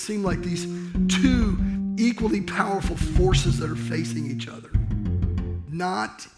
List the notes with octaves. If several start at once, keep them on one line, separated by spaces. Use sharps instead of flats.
E3
F3
F#3
D#3
E3
F3
F#3
G3
F3
E3
D#3
D3
C#3
A#2
A2
G#2
F2
F2
F2